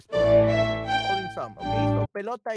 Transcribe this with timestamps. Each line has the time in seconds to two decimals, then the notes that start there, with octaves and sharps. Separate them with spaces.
0.11 A1 A2 E3 A3 D5
0.49 E5
0.87 G5
1.61 A1 A2 G3 D4 G5